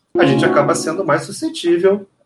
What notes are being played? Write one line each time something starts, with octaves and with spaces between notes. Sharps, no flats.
F4
C#4
A3
D#4
F#4